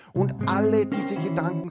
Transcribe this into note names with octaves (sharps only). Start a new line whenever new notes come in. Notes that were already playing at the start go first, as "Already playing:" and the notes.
C2
G#2 G#3 C4
C#4 A#4 C5 G5
D#3 E3 C#4 E4 F#4 C5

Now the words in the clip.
Und alle diese Gedanken